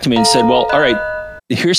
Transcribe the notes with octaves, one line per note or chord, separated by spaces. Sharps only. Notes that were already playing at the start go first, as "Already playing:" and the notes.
A4 F5 A#5
D#5 B5 F#6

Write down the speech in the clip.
to me and said, "Well, all right, here's